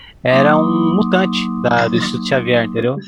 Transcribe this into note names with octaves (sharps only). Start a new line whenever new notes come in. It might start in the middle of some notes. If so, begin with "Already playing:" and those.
F#3 A#3 D#4 C6 D6 D#6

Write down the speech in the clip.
era um mutante da, do Instituto Xavier, entendeu?